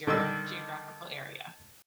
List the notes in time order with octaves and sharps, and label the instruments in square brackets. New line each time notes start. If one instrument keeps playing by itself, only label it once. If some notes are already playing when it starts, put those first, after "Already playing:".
[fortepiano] D3 D#3 G3 E6